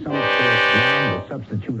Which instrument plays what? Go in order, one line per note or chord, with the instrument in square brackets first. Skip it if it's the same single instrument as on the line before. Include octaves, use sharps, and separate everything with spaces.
[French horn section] C#4 D#4 G4 B4 C5 D5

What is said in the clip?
some poor slob to substitute